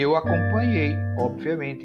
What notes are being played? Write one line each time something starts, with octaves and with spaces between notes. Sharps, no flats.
G2 A#3 D5 G#6 A6